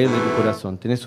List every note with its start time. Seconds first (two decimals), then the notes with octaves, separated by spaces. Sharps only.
0.03 G#2
0.06 B2
0.10 A3
0.13 E3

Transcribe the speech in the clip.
ir de tu corazón. Tenés